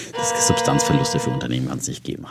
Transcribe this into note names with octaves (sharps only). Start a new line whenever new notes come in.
A#3 B4